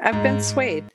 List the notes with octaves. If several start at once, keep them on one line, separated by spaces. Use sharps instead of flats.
G#2 G#3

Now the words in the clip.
I've been swayed.